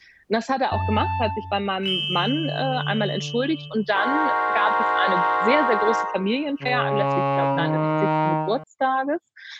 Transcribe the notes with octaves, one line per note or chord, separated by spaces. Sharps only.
F#2 A5
D3 E7 F#7 G7
D#4 F#4 G#4 A#4 C5
C#3
D#3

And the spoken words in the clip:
Und das hat er auch gemacht, hat sich bei meinem Mann äh, einmal entschuldigt und dann gab es eine sehr, sehr große Familienfeier anlässlich, ich glaube, seines 60. Geburtstages.